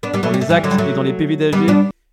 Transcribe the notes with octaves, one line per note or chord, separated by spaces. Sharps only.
B3 D4
G3 B3
F#3 A3
G3
A3
E3 G3
D3 F#3
G3
F#3 A3
G3 B3
B3 D4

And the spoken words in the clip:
dans les actes et dans les PV d'AG,